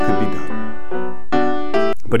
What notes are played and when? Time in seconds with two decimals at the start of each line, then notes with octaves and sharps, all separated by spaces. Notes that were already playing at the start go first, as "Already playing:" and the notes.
Already playing: D4 F#4
0.08 G3 B3
0.50 A2
0.91 F#3 B3
1.32 B2 D4 F#4
1.74 A3 E4 G4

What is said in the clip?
could be done. But